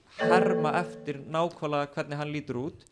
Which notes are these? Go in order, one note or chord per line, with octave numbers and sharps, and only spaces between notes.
D#3 F3 A#3 A4 C#5 D#5